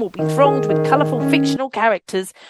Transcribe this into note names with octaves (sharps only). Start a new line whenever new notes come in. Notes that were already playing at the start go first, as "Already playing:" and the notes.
D#3
G#4
D#3
D#3
C#4